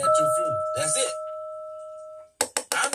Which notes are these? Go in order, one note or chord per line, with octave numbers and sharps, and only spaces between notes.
D#5 E6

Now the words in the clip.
at your funeral. That's it. I'm